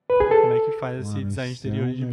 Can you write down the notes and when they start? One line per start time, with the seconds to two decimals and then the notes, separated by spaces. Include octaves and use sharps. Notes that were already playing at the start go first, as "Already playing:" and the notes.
0.10 B4
0.20 G#4
0.31 A4